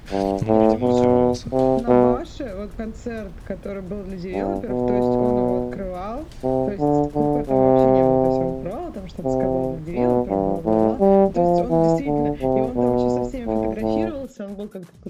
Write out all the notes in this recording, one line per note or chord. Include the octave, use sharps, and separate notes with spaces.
G2
A2
B2
C3
B2
G2
B2
C3
D3
D3
C3
C3
B2
G2
A2
G3
F3
E3
D3
C3
B2
A2
A2